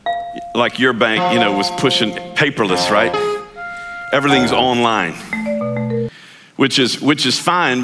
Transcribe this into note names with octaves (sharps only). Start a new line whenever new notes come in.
F5
F3
F2
G#4
F5
D#2 F#3 F#4 C#5
A3
D5
B2
A3
A#4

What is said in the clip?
like your bank, you know, was pushing paperless, right? Everything's online, which is which is fine.